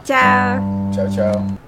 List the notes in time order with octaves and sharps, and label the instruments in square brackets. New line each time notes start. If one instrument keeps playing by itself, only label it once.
[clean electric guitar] G2